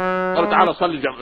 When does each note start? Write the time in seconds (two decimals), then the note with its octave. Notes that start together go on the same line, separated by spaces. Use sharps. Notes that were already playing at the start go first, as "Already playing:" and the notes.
Already playing: F#3
0.37 G#3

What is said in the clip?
قال تعالى صلي